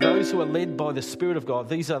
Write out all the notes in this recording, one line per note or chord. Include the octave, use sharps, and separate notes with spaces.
C4 E4 G4 C#5 D5